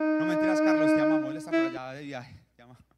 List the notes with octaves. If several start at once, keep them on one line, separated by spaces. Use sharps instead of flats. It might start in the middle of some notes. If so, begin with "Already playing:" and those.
Already playing: D#4
E4